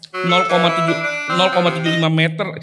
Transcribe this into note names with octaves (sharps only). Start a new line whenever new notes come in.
F#3
A4
E3
E4
D4
D4
C4
F3
C3
D#5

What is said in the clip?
0,75 meter